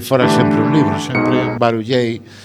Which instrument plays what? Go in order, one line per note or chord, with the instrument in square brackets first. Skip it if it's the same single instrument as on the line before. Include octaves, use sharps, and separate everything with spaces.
[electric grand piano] D3 E3 A3 D4 G4 B4
B1 G#2 B2 C#7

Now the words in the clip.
fora sempre un libro, sempre un barullei